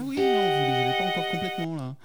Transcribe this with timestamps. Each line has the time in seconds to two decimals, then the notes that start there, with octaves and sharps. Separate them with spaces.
0.17 G4 D#5 F#5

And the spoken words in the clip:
Ah oui, non, vous les avez pas encore complètement là.